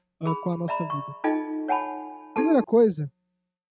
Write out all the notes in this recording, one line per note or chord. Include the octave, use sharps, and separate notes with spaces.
G#4 B5
D5 E5 A#5 B5
C#6
D#4 F4 A4 D#5 G5
C#5 F#5 G#5 A5 B5
D#4 G4 A4 A5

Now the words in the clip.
uh, com a nossa vida. Primeira coisa